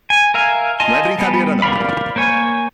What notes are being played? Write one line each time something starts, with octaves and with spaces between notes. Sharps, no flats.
G#5
A#4 E5 F5 G#5
F4 D#5 G#5 A5 C6
G3 B3
A#4 C5 D5 F5 B5
A#3 C5 C#5 G#5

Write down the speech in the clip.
Não é brincadeira, não.